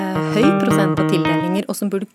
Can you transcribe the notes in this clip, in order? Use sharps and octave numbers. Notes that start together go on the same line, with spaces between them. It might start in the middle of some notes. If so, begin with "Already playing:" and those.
Already playing: D#4
D#3
G3
D#3
D#3
D#4